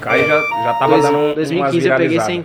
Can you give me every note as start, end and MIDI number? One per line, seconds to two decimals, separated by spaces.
0.10 0.36 70
0.10 0.51 86
0.51 0.82 77
0.51 1.31 82
0.83 1.34 69